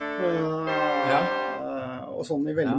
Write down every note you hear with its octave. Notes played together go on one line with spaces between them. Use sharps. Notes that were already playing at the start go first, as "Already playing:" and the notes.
Already playing: D3 A3 D4 A4
G3 D4 G4 C5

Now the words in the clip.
Ja. Og sånn i veldig Ja.